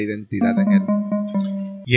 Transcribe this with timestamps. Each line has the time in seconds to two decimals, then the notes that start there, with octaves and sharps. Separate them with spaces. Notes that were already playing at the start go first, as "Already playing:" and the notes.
0.41 A#3
0.57 G3
0.67 G#3
0.73 G3
0.88 G#3
1.12 G#3
1.34 G3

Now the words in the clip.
identidad en Él. Y